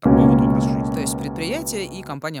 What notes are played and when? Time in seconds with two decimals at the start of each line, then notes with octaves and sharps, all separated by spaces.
0.05 C#2 B2 A#3 C#4